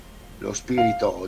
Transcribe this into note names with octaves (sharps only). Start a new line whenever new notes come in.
F5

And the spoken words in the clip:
lo spirito